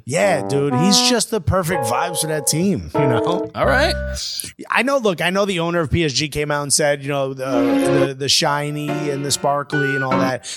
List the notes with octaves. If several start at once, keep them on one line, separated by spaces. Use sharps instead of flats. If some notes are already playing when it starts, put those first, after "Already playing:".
G2
B3
A#4 C5 C#5 G#5
D#4 A4 A#4 E5
C2 D5 F#6
C#4 F4 C5
E5
F#3 D4 F4
G4 F#6
F#2 A#2 C6 E6 C#7